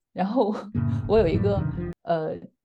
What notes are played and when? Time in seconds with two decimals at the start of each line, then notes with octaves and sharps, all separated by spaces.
0.75 F#2 A2 C#3 A#3
1.04 F#1
1.16 D1 G1 C#2
1.33 F#2 A2 F#3 G3
1.55 E2 G2 C3 D#3
1.73 F#1 C#3 F3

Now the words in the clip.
然后我有一个呃